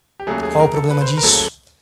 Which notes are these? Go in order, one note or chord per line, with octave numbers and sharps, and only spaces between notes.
G4
D#2 C#3 F#3 A3 G#4
G#4
A#4
A4
B4
C5
B4
A#4
D2 C#3 F#3 A#3 A4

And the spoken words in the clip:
Qual o problema disso,